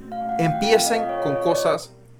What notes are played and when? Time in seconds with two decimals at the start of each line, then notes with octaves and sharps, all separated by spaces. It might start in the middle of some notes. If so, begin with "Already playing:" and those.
Already playing: A3 C#4 F#4
0.12 F5
0.29 F#5
0.46 G5
0.63 C4 F4 A4 F5
0.86 D#5
1.09 C#5
1.32 C#5
1.49 D5